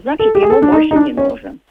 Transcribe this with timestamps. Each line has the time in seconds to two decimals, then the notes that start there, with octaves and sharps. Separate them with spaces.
0.19 A4
0.35 G4
0.42 G#4
0.50 A4
0.62 D4
0.72 D#4
0.91 D#4
0.95 D4
1.17 C#4